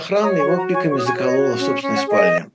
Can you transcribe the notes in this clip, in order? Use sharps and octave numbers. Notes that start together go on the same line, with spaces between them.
C#5 A#5 D#6
G#5 C#6
F#4
F#5 A#5
C#5
G#5 C#6
F#4 C#6
D#6
G#5 C#6
C#5
D#5
F#4
C#4
C#4
C#5 F#5
G#4
D#5